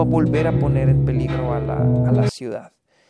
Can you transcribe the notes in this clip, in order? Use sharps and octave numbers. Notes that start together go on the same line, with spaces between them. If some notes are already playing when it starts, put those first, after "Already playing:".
Already playing: B1 B3
F#3
C#2
C#2
E4
A4
B2
G#3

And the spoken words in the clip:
a volver a poner en peligro a la, a la ciudad.